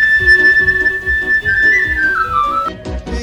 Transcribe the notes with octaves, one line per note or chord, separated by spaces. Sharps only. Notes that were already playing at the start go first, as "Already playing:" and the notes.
Already playing: A6
A6
A6
G6
A6
B6
A6
A6
G6
E6
D6
E6